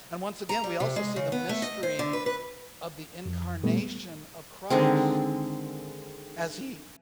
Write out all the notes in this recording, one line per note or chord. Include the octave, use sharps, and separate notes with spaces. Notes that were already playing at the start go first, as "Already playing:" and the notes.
A#5
G3
C3
G#3
C#3
B3
A3
D#5
C5
D3
B4
B4
F2
A#2 G3 A3 B3
D3 D#3 G#3 C4